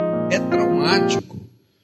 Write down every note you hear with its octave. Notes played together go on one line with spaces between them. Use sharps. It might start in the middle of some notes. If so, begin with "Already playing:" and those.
Already playing: F3 G#3 D#4
A#2
C4
G#3 F4
F3
A#2 G4